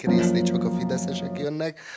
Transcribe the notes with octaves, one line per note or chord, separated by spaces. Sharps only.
F#2 F3 A#3